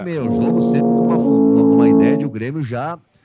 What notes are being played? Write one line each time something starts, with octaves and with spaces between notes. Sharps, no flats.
E2 C#3 F3 A#3
E3 A3 C#4